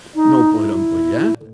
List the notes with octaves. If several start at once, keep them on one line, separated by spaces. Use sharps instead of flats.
D#4
E4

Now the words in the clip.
no, ho podem pagar.